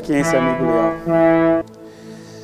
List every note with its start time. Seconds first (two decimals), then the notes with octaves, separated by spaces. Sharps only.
0.19 E3
0.59 E3
1.07 E3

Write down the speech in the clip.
quem é esse amigo leal.